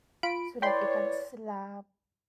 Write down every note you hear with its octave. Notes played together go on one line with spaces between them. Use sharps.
F4 B5 D7
E4 B4 C#5 D5 G5 B5 C6